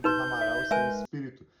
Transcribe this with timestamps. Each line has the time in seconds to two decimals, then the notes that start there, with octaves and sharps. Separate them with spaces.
0.04 D#4 B4 C6 G6
0.41 E5
0.71 G#3 A#4 B4 E5 G#5